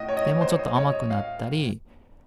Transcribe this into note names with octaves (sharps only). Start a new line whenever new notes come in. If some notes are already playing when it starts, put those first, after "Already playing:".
Already playing: A2 D#5
C#5
D#5
C#5
C5
C#5
D#5
C#5
D#5
F5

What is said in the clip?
でもちょっと甘くなったり、